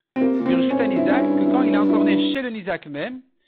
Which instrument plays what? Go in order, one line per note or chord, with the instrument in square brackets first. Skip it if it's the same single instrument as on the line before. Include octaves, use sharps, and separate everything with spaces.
[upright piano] C4
[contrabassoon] C3 [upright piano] A#3
[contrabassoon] A#2
[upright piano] C4
C#4
[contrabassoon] F2
[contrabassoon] G2 [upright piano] E4
[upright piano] C#4
E4
E4
C#4
E4
E4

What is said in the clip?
Birjut Nizak, que quand il est encore né chez le Nizak même,